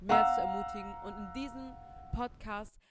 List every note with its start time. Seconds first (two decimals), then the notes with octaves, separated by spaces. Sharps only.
0.09 F5 F#5 A#5 E6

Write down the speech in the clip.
mehr zu ermutigen. Und in diesem Podcast